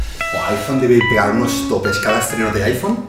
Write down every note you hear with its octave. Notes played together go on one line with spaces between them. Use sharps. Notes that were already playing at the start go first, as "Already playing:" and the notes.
E5
B5
C#4
F6
F#4
G#4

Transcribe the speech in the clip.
O iPhone debe pegar unos topes cada estreno de iPhone.